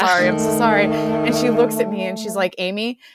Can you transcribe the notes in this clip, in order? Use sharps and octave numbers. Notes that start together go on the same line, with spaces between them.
D#3 A3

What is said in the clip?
so sorry. I'm so sorry." And she looks at me and she's like, "Amy,